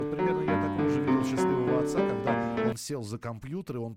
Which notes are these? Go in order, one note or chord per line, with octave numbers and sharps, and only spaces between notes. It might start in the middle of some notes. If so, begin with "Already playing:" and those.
Already playing: D3
F#3
G2
D3
C3
F#3
D3
G3
A#2
A3